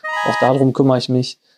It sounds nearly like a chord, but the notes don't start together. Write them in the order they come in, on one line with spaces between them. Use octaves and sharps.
D#5 A#5 B5 G#5